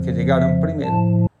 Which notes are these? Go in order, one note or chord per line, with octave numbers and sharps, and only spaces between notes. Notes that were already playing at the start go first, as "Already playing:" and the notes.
Already playing: F2 C#3 F3
E5
A2 F3 A5